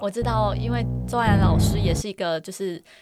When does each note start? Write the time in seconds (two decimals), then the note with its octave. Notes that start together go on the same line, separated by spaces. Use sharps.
0.22 B1
1.26 G1 D#2 G#2 E3
1.85 C#2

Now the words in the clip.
我知道，因为周安老师也是一个就是。